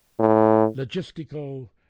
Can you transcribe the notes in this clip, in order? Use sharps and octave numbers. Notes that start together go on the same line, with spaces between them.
A2